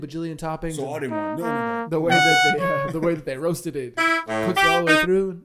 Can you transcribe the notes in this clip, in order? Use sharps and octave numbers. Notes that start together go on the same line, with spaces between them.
D#4
A#3
F#5
C#5
E4
A2
G4
D#4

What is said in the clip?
bajillion toppings. So I didn't want none of that. the way that they, uh, the way that they roasted it, cooked it all the way through.